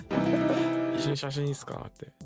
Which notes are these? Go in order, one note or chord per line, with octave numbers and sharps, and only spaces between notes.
C3 E3 G3 D#4
E4
D#4
E4